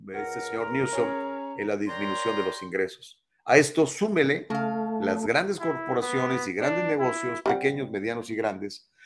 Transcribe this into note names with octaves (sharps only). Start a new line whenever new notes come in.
C#2 A#4 F#5
A#5
C#4 G#4 C#5
A#4 C#5 D5 G5 A#5 C6
C#3 A3 F5
E4
B3
D4
E4
G3 C4 F#5